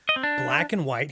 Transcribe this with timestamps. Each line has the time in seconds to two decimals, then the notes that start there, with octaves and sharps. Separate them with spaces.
0.09 D#5
0.16 C4
0.23 D4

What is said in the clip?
Black and white.